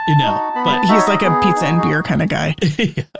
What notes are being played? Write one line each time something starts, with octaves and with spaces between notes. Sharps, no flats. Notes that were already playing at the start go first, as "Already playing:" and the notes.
Already playing: A5
D#4 F#4
B3 B5
B5
A5
D#4 F#4 E5
C#5
D#5
B3 G#4
D#4 F#4
F#4